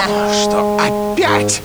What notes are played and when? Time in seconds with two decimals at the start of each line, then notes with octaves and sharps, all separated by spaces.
0.03 G#3
1.19 G#2